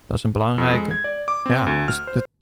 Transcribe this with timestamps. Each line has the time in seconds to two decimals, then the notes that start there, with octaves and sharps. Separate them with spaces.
0.58 F2
0.73 G#3
0.91 G#6
1.04 D5
1.28 D6
1.46 C4
1.66 D2
1.88 F6
2.07 C5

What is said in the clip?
Dat is een belangrijke. Ja, dus dat,